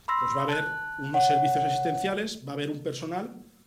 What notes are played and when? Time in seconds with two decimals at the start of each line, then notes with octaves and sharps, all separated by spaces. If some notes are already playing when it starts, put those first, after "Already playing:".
0.08 B5 C6 E6 A#6
0.49 A5 F#6
1.14 C#5 F#5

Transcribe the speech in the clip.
pues va a haber unos servicios asistenciales, va a haber un personal